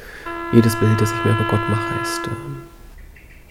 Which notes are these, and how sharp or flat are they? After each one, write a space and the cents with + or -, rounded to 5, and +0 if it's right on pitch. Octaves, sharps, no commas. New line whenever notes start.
E4 +45